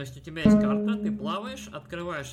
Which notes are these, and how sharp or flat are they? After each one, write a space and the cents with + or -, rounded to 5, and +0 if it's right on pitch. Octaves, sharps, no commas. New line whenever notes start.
G#3 +10